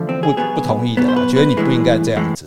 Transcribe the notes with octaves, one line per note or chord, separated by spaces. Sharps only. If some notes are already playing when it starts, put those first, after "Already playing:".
Already playing: E2 D3 F3 A3
C4
G#4
B1 B2 B3 G#4
B1 B2 B3
C5
B4
B4
B1 A2 E3 G#3
A2 E3 G#3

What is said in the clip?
不不同意的啦，觉得你不应该这样子。